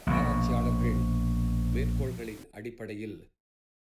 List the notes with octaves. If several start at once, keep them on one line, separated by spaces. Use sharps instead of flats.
A#1 B2